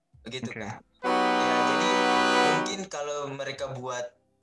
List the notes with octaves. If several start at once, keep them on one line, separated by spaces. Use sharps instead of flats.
F#3 B3 D#4 F#4 G4 B4